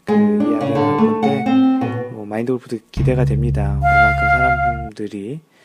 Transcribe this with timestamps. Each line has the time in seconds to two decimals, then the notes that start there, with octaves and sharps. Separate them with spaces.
0.08 G#3
0.40 D4
0.60 C#3
0.75 D3
0.98 A3
1.23 F#5
1.46 C4
1.81 B2
2.97 C#2
3.83 F5